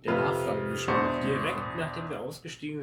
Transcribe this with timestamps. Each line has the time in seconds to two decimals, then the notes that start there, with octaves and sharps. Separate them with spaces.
0.08 F2 C3 F4 B4 F6
0.88 E2 B2 D4 C5 C#6 C#7